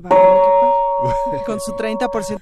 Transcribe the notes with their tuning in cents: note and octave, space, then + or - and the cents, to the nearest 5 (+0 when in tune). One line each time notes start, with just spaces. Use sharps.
C#5 +15 A#5 +0